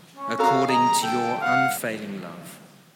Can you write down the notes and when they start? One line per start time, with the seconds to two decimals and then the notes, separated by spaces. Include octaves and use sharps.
0.16 C#4
0.39 F#4 A4 F5 A#5
0.68 G#4 D#5 A#5
1.02 A4 G5
1.41 F5 F#5